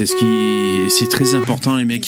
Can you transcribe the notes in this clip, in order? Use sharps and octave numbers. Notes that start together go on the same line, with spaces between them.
F#4
F#4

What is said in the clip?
Est-ce qu'il. C'est très important, les mecs.